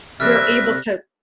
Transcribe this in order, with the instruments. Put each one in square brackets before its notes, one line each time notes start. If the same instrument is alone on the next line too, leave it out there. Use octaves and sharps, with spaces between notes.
[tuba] C3 [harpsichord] G3 A3 C4 [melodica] E5 [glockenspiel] F6 F#6 A#6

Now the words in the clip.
we're able to